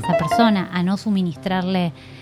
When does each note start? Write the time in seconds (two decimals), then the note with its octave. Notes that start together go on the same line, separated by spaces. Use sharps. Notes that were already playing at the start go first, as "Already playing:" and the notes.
0.04 A#5
0.13 E5
0.22 C6
0.31 F5
0.41 E5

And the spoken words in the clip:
esa persona, a no suministrarle